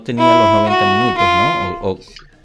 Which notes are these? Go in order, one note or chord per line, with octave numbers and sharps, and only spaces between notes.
E4
F#4
F4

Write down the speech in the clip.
tenía los 90 minutos, ¿no? O,